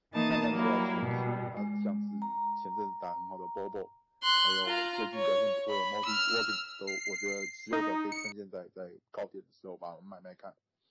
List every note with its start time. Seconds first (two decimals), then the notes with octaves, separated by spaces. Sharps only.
0.12 E3 A#3 D#4 A5 D#6
0.51 F#3 G3 A#3 E4
0.98 B2 G3
1.57 G#3
2.22 A#5
4.23 C6 F#6
4.66 F4 A#5
5.15 C#5
5.70 B5
6.06 E6 F6
6.87 C7
7.73 D#4
8.12 C#7